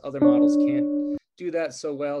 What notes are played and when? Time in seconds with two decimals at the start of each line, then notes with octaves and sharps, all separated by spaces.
0.22 D4 C#5